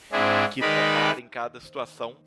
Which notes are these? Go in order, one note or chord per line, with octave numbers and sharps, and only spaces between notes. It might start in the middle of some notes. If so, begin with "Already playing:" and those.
G#2 C4 D4 E4 G#4
D#3 G#3 D#4 B4 D5 B5